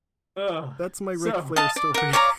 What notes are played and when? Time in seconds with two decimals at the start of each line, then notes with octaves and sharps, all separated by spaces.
1.56 D#5 F5 A5
1.76 D5
1.94 A#4 F#5
2.13 C#5 D5 F5 A#5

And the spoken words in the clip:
uh, that's my Ric so, Flair story